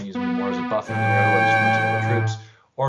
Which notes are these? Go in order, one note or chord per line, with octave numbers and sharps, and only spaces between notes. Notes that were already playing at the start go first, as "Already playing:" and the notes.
B3
A2 C#5 G5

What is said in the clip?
to use him more as a buffing hero and just bunch a couple troops, or